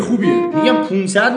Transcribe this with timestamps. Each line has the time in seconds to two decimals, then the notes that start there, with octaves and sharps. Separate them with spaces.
0.23 F4
0.53 D#4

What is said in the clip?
خوبیه. میگم 500